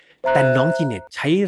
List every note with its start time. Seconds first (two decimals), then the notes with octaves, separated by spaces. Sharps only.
0.24 C5 E5 A#5 F#6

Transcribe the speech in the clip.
แต่น้องจีเน็ตใช้